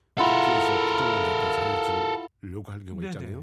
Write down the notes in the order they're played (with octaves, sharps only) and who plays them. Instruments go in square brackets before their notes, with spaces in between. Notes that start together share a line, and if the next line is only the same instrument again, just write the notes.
[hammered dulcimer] E4 F4 F#5 [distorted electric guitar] A4 A#4